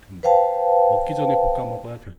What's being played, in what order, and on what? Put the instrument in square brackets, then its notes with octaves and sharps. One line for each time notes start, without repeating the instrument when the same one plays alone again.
[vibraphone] B4 C5 F5 G5 A5